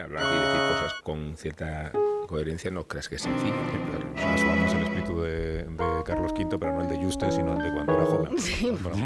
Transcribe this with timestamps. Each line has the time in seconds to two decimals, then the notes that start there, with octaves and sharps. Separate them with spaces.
0.18 C#3 D#4 D#5 E5 C#6 F#6
1.94 G#4
3.21 B2 D#3 F3 C4 D4
4.17 F2 G#3 C#4 F#4 B4 E5
5.79 A#4 F5 C6 C#6
6.12 D#4
6.64 C#4
7.22 E3 C#4
7.56 D4 G6
7.88 D#3 E3 E4 G#4 B4 C#5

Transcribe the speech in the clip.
Hablar aquí y decir cosas con cierta coherencia no creas que es sencillo. ¿eh? Asumamos el espíritu de, de Carlos V, pero no el de Juste, sino el de cuando era joven.